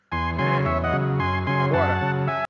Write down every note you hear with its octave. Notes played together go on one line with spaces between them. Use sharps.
E2 G#5 C6
C#3 F#3 G#5 C6
E2 C#5 E5
D#5 F#5
C#3 F#3
F#2 G#5 C6
C#3 F#3 G#5 C6
F#2 F#5 A5
C#3 F#3
E5 G#5